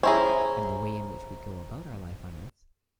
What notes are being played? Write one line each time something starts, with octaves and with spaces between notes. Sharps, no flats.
C#4 E4 G#4 C5 A#5